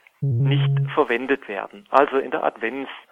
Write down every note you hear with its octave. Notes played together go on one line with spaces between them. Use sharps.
C#3
A#2
C#3